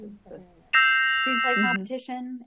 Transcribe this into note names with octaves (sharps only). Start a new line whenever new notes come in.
E6 G6 A#6 C7 E7 F7